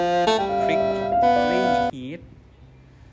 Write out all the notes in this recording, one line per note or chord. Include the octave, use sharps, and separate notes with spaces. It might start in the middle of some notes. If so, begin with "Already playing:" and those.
Already playing: F3 F5
A3
G3 G5
F5
E5
E5
E5
E5
F5
F5
B3 F5
D5
E5
F5